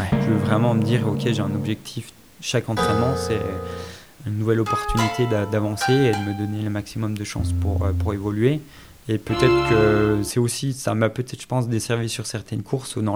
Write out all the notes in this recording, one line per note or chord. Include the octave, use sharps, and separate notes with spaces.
C#3 G3 A3 A#3
F2 A#2 B3 G#4 B4 G5
G#4
A4 F5 B5 E6
G5 F6 G6
G5
F2
C#2 D4 F4 F5 C6 E6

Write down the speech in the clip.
Je veux vraiment me dire ok, j'ai un objectif. Chaque entraînement, c'est une nouvelle opportunité d'avancer et de me donner le maximum de chances pour, euh, pour évoluer. Et peut-être que c'est aussi, ça m'a peut-être, je pense, desservi sur certaines courses dans